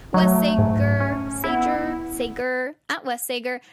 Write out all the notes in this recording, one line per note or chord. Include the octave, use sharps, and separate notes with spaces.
F#3 A3
G#2
C#4
B3 E4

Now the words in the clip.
Wes Sager, Sager, Sager at Wes Sager.